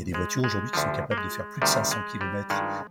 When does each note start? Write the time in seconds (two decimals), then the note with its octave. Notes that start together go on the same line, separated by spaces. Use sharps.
0.14 G#3
0.44 G#3
0.73 D2 D3 F3
1.11 A#3
1.18 G#3
1.62 D2 C3 D#3 G3
1.91 G#3
2.21 G3
2.50 G2 D#3 G#3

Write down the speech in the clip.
y a des voitures aujourd'hui qui sont capables de faire plus de 500 km